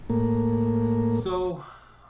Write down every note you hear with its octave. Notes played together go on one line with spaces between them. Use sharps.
A2 A#3